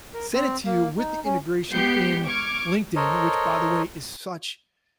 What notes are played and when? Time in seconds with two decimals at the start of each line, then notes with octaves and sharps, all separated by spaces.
0.14 A#4
0.34 C4
0.66 A#3
0.98 D#4
1.25 C#4
1.71 G#3 B3 G4 G6 C7 C#7
2.24 C#6 D6 F6 G#6
2.96 A4 A#4 C5 C#5 D#5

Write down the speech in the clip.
sent it to you with the integration in LinkedIn, which by the way is such